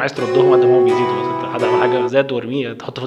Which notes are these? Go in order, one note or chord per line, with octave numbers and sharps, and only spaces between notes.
F#3 C4 F#4
C3 E3 B3 E4
F#3 B3 E4 A4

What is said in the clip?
عايز تردهم قد ما هم بيزيدوا بس انت حد عمل حاجة زاد وارميه تحطه في